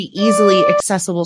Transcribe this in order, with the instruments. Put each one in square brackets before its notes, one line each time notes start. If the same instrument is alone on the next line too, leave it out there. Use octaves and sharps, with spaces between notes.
[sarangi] D5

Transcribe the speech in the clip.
easily accessible